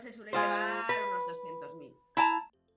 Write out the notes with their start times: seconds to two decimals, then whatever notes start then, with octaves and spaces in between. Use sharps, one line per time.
0.33 G#3 F4 C5
0.89 B4
2.17 E4 A5 A#5